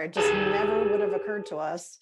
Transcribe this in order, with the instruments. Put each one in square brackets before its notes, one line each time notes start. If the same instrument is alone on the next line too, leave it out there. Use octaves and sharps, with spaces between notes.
[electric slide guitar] G4 G#4 B4 A5